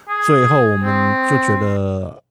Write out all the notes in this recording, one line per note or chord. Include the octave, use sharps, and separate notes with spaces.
G#4
C4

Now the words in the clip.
最后我们就觉得。